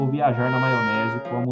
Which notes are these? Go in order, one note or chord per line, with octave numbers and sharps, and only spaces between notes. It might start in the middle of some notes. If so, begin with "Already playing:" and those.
Already playing: A3
A#4
C#3
F3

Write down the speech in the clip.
ou viajar na maionese, como